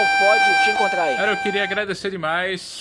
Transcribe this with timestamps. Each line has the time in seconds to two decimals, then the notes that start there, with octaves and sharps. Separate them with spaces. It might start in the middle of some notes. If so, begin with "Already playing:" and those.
Already playing: G5
0.79 G5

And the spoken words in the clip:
pode te encontrar aí. Cara, eu queria agradecer demais.